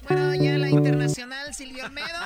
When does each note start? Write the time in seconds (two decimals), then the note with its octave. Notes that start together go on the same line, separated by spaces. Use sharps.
0.10 D3 F#4
0.40 D3
0.72 D3